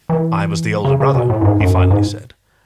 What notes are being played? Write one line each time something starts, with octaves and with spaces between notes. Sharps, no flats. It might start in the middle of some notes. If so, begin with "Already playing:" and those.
E3
C#3
C#3
B2
A2
F#2
G#2
F#2
F#2
G#2